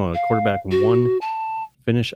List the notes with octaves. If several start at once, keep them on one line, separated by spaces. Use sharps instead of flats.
F5
F#4
A5